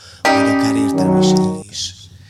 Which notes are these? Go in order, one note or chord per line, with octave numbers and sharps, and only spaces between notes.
G3 C#4 D#4 G4
D#3 F#3